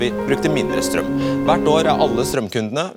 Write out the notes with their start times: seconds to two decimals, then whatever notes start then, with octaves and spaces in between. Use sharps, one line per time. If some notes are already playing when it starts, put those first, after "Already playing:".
Already playing: G#3
0.10 C5
0.19 A#4
0.31 F#4
0.44 C5
0.69 C#4 C5
1.08 C#3
1.21 C5
1.46 G#3 C5
1.84 F#4 A#4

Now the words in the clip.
vi brukte mindre strøm. Hvert år er alle strømkundene,